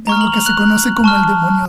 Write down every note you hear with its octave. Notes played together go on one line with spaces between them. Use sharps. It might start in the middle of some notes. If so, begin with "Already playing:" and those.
A#5 C#6 F6
F#7
F7
F#6 F#7
A5 C#6 F6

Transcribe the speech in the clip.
es lo que se conoce como el demonio